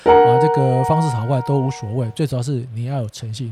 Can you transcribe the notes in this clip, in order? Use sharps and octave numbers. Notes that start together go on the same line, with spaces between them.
A#4 F#5 A#5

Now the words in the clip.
啊，这个方式好坏都无所谓，最主要是你要有诚信。